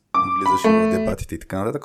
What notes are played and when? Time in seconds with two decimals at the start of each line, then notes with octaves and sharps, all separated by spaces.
0.14 D6
0.46 B5
0.64 A3